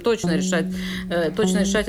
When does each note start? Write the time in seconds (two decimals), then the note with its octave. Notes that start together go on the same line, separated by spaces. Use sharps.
0.24 F3
0.36 F#3
1.43 F#3
1.61 G3